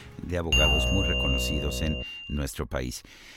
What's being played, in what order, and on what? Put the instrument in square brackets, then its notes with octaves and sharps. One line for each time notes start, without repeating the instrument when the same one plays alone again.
[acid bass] B1 [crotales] F7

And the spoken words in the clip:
de abogados muy reconocidos en nuestro país.